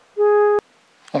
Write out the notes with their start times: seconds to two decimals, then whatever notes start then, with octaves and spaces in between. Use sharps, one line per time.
0.17 G#4